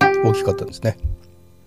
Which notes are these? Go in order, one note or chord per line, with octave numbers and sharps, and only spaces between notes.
G4